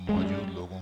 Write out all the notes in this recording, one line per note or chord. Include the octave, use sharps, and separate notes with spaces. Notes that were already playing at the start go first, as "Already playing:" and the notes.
G#3
F#2
G3